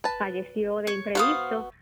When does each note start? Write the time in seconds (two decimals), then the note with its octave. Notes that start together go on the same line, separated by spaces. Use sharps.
0.04 B4 A5
0.87 C#5
1.15 B3 F#4 C5 F5 D#6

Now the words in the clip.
falleció de imprevisto